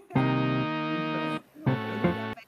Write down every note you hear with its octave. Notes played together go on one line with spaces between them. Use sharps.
C2 C3 D#3 A#3 D#4
C2 A2 C3 A3 C#4 F#4
F2 F3